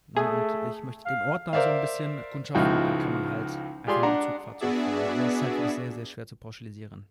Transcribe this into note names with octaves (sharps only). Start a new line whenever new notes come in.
A3 G#4
F5
A#4 C5 D5 E5 F5
C#2 F3 D#4 E4 F#4 G5
F4 G4 G#4 D5 C6
D4 F#5 A#5
B3 D4 F#4 G#4 D5 E5